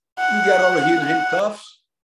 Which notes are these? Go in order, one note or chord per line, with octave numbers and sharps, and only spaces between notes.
F#5
F#5